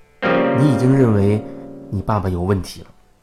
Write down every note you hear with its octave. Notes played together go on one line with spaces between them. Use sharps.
C#3 F3 G3 A#3 C4